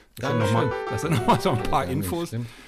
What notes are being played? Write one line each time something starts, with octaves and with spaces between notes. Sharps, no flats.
B4 C#5
A#4 C5
A4 B4
G4 A4
G4 A4
G4
F#4
G4
F#4
G4 A4